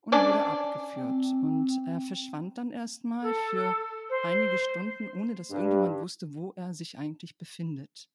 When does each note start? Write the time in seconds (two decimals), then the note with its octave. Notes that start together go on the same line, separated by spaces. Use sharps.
0.12 C#4 D4 D5
0.97 C4
3.22 A4
4.10 C5
5.50 G2